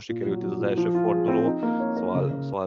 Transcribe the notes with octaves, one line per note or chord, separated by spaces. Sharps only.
A#2
F#3
F#3
A#2
F3
F4
G#4
C4
D#4
A#3
C#5
A#4
C#3
C#3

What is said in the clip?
sikerült ez az első forduló, szóval, szóval